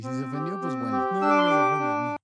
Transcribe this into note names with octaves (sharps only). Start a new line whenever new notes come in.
C4
G4
C4
G4
D4 E6
D6
C6
G4 D6
D4